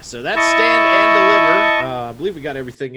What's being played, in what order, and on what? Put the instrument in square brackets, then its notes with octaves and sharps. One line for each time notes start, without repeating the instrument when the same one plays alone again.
[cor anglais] E4 [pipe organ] D#5 A5 C#6